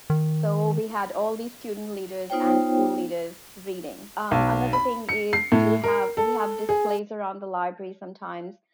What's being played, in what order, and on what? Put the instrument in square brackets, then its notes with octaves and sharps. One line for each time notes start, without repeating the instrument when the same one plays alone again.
[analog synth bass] D#3
[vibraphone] B3 D#4 F4 C5 C#5 G5
[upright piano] B1
B5
C#7
C7
A2
A#4
A4
G#4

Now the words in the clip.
So we had all these student leaders and school leaders reading. Um, another thing is to have we have displays around the library sometimes,